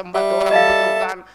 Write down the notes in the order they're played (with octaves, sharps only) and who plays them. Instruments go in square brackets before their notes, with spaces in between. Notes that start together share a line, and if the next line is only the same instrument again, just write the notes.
[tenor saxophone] G3 [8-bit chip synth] E5
[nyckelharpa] A4 A5 [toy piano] D#5 F5